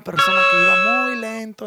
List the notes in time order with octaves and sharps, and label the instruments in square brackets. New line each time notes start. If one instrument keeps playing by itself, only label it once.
[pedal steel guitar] C#5 [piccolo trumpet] E6